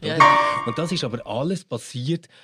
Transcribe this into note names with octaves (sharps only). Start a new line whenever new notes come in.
D5 A#5 C6 C#6